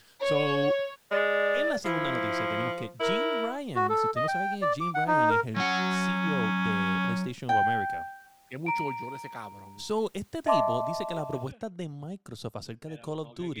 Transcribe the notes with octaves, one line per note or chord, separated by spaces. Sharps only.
C#5
G#3 D5
F3 E4
E4 A#4
F#4
A4
D#5
G5
D5
D6
F#5
D#4
A#4
F#3 C#4 F#5
G5
A#5 D7
D#5 E5 A5 C6 D6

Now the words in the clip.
So, en la segunda noticia tenemos que Jim Ryan, y si usted no sabe quién es Jim Ryan, es el CEO de PlayStation of America. Que mucho llora ese cabrón. So, este tipo dice que la propuesta de Microsoft acerca de Call of Duty.